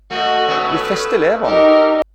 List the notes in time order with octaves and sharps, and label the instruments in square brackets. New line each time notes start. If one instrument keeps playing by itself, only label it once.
[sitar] A3 [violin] F#4 D#5
[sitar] A3 B3 C#4 [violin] B4 [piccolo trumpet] E6
[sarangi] D#4 [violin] G4 A#4